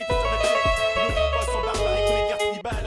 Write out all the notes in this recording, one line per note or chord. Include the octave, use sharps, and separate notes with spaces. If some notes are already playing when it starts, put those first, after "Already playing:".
Already playing: E5
B4
C#5
D#5
C#5
C#5
D#5
C#5
B4
A4
G#4 D#5
F#4
G#4
G#4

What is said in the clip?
est automatique. Rites pas sont barbariques, mais les guerres tribales